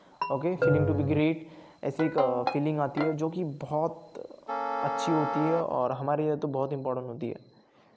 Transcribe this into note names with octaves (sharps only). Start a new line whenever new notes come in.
B5
G1 C#3 B4
B4
C4
G#5
E4 F5
A#3 C#4 A4